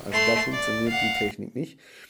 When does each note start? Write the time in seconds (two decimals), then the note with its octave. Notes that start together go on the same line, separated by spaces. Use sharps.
0.12 A3 C6
0.51 D5
0.88 F5 F#5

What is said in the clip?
Also da funktioniert die Technik nicht.